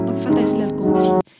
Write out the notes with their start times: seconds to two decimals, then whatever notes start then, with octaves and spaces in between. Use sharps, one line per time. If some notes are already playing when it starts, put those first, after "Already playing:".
Already playing: A2 F#3 C#4 E4
0.29 D#2 D#3 G#3 C4
0.83 D#2 D#3 F#3 G#3